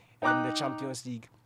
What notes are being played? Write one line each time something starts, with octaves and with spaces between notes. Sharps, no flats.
D#4 G5 A#5 D6 F#6